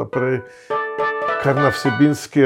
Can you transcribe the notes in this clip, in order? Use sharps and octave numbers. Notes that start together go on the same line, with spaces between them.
B4
A4 D5
A4 D5
D5
B4 E5
D5 F#5
F#5 B5